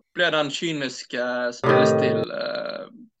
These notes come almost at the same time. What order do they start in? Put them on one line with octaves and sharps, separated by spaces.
C3 A2 D#3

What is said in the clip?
ble den kyniske spillestil eh,